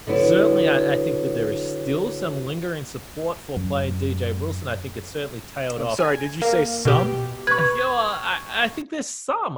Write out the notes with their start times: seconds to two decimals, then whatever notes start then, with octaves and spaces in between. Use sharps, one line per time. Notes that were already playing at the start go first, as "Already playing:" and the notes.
0.07 D3 F#3 B3 E4
3.56 F#2
6.00 G#5
6.42 A#3
6.85 B2 G4
7.47 B4 C#6 G#6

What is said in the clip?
Certainly, I, I, think that there is still some lingering support for playing DJ Wilson. I think it's certainly tailed I'm off. Sorry, did you say some? You know, I, I think there's some.